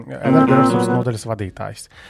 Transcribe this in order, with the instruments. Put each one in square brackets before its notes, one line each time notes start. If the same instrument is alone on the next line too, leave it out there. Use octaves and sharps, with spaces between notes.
[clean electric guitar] A#2 [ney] C4
[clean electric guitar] A#2 [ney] C4
[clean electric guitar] F#3 [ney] B3
[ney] B3